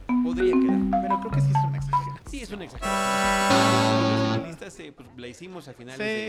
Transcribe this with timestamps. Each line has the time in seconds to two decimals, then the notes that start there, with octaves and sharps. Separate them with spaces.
0.09 B3
0.40 F#4
0.53 C4
0.69 G3
0.93 F5
1.10 B5
1.33 C#3
1.55 A5
1.93 B5
2.83 G3 B4 C#5 E5
3.51 A2 C#4